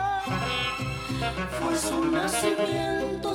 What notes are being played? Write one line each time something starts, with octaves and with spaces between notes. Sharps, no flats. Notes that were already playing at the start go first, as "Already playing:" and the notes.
F#3
A#3
B3
A#3
F#3
B2
A#2
B2
G#2
A#2
D3
D#3
F#3
A#3
G#3
G#3